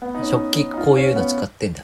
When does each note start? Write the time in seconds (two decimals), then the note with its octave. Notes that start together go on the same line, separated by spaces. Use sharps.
0.02 B3
0.15 D#4
0.21 C#4
0.74 D#4
0.77 F4
0.97 C#4
1.16 B3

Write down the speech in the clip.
食器こういうの使ってんだ。